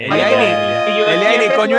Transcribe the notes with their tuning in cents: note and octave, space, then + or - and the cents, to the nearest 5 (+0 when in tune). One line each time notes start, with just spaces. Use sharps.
F4 +0 D#5 -5 G#5 +0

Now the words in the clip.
el Marico, Yaini. y yo El Yaini, siempre coño